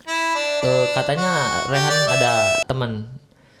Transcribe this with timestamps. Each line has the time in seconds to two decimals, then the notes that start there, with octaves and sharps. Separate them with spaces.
0.07 E4
0.35 D4
0.61 D4
1.17 F#4
1.72 G4
1.90 D5
2.08 E5
2.26 E5